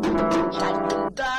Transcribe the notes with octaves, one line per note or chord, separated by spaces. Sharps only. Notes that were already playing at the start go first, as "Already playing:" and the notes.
Already playing: F#2
E3
G2 E3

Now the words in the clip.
千军的